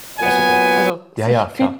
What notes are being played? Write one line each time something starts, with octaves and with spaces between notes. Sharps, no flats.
A#2 F#3 B3 G#5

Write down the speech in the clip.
Außerdem. Also Ja, sich ja, fit klar.